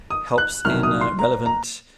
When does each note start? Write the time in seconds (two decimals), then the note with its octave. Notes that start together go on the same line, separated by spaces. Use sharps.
0.10 D#6
0.38 F#6
0.65 C2 C3 D#3 F#3 F6
0.83 D#6
1.01 C6
1.19 A#5
1.46 A#5